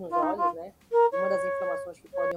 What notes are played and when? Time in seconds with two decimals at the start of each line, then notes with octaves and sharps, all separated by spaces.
0.10 F4
0.22 D#4
0.37 F4
0.92 A#4
1.12 C#5
2.13 C#5